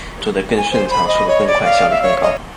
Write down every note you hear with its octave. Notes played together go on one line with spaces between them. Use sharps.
G#5
C5
B5
D#5
C#5
D5
F5
E5
C#5
D#5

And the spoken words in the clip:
做得更顺畅、速度更快、效率更高，